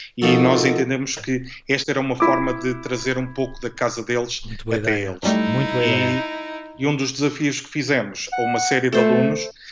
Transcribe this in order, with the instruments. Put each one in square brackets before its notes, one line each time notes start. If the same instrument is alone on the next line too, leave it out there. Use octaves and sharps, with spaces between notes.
[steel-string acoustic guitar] F3 D#4 F4 F#4 A4 A#4
[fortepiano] E4 D6
[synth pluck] F#2 G3 A3 [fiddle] D#4 E4
[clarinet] F#5
[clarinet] A3 [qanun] A4 C5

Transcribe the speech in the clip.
E nós entendemos que esta era uma forma de trazer um pouco da casa deles até ideia. eles. Muito boa e, ideia. E um dos desafios que fizemos a uma série de alunos